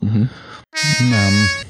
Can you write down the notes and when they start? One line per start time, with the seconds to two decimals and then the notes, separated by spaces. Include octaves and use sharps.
0.75 D#4
1.12 C#5